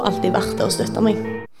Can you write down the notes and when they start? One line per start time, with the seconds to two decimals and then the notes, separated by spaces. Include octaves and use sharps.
0.08 A2 G4
0.34 G3 A4
0.58 E3 A#4
0.83 A2
1.08 G2 A4
1.25 A#4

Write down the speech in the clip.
alltid vært der og støtta meg.